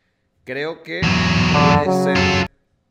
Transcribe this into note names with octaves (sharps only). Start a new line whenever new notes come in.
E2 F#3
D3
C#3 F#3
F4 A4